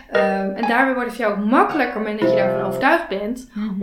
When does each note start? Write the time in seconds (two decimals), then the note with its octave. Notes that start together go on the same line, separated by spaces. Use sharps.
0.15 A#4 B4 D#5
0.63 G#5
1.69 C#5 F#5
2.22 C3 F3 E4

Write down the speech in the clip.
Ehm, en daarmee wordt het voor jou ook makkelijker op het moment dat je daarvan overtuigd bent Mhm.